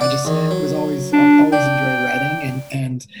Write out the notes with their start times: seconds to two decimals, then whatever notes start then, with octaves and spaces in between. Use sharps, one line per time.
0.01 D5 F#5
0.25 E2 D#3
0.51 F#3
1.13 D4
1.53 D4 G5